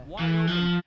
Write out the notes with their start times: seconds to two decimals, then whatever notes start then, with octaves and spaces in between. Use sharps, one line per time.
0.19 E3
0.47 F3